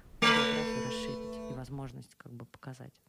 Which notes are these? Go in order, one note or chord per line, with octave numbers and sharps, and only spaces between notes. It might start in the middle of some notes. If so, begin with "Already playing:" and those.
A3 B4